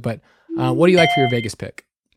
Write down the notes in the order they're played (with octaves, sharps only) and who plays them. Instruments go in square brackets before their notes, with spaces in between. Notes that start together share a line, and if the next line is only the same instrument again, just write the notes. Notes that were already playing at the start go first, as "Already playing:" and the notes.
[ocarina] E4
[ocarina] F5 [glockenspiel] C7 G7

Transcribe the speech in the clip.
But uh, what do you like for your Vegas pick?